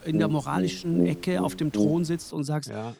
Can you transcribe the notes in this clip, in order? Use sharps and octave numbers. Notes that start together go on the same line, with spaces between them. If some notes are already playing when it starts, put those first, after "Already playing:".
G#2
F#2
F2
F#2
G#2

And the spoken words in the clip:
in der moralischen Ecke auf dem Thron sitzt und sagst, ja.